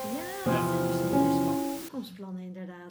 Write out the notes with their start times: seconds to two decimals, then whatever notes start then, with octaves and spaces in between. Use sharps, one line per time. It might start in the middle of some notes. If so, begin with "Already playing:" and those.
Already playing: C4
0.46 E2 C3 F3
1.13 C#4